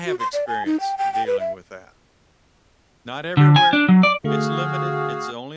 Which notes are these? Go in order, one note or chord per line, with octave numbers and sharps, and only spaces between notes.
F#4
C6
D5
G#5
D#4
G5
G5
G5
B4
E5
D3
G#5
D4
F#3
D5
D3 A3 F#4 G#4 F5